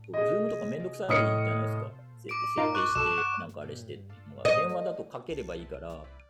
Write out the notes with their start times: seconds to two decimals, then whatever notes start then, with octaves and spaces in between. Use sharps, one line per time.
0.14 G#4 D#5
1.08 A2 C#5 D#5 D#6 F6 C#7
2.29 D6 D7
2.57 D#4 F4 A#4 D7
2.75 C#6 D6 F#6
2.95 B1 A4 E7
3.18 F#5
4.45 D#5